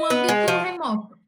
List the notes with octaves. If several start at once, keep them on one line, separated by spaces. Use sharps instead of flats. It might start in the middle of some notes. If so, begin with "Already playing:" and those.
Already playing: D#5
B3
G#3
F3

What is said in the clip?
o âmbito remoto,